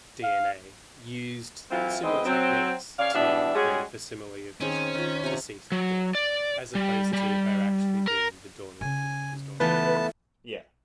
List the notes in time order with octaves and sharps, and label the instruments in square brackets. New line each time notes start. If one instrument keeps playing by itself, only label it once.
[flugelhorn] F5
[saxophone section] E3 F#3 A3 C4 E4 F4
E2 G#3 C4 B4 D#5
F#3 C4
C#3 C#5 D5 F5
B2 E3 G3 D4 E5
G3 G#3 C#4 F#4 G#4
[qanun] D#3 C4 G#4 [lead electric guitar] C#4
[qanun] D#3 F4
C3 A#5
[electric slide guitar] F#3
D5
G3
G3
A#4
[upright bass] C#3 [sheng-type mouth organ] G#5
[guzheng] E3 A3 F4 [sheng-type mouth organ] B3 A5 [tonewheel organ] B4